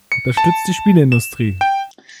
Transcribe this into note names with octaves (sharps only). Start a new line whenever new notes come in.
C#7
A5
E7
G5